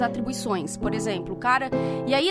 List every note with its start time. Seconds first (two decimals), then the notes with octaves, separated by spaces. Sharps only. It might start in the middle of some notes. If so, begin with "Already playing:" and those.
Already playing: A#2 G3 C4 C#5
0.81 C3 E3 A3
1.72 C3 E3 A3 C5